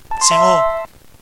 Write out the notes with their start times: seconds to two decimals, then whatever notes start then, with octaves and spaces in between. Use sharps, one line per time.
0.11 A5
0.21 C6
0.31 E5
0.41 E6